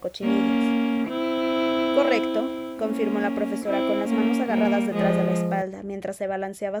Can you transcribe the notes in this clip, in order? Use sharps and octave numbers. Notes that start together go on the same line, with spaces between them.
A#3 C#4
C4 E4
A#3 C#4
C4 E4
A#3 C#4
G3 A#3
F3 G#3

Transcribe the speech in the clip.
cochinillas. Correcto, confirmó la profesora con las manos agarradas detrás de la espalda mientras se balanceaba